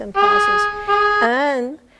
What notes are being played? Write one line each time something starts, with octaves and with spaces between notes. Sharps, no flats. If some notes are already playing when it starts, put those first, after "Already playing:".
G#4
G#4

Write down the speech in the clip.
and passes. And